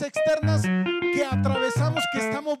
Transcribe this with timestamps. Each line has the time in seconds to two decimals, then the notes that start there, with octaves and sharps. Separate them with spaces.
0.16 D#5
0.43 G#2
0.64 F#3
0.86 F4
1.02 F4
1.32 G2
1.55 A#4
1.76 B2
1.97 F5
2.16 A3